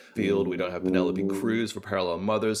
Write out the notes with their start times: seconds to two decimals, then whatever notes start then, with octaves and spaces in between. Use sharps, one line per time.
0.17 F2
0.82 F#2
1.15 G2